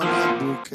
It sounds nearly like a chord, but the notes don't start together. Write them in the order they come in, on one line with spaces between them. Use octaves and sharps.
F3 A#3 B3 F4